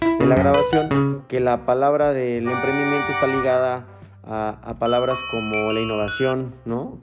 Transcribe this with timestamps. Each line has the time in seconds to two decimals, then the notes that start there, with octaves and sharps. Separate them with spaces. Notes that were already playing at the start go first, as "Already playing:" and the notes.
0.02 E4
0.20 C#3
0.37 F#2
0.54 B4
0.73 F#5
0.91 C#3
2.47 G4 D5 F#5 A#5 D6
4.86 E6
5.11 C#6
5.54 D7
5.70 F7
6.08 F#6